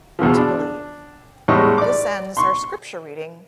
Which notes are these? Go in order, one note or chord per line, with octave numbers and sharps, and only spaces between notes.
E2 B2 E3 F3
D4
E2 A2 G3 G#3 D#5 C#6
D5 D6
C6 C#6